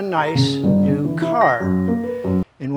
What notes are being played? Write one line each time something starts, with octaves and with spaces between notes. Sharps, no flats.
A#5
C#3
G1
D3
E3
E4
A#6
F#2
A#3
B4
F#2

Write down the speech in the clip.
nice new car. In